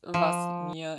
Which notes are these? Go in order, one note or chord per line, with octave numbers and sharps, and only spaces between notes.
F3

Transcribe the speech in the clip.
was mir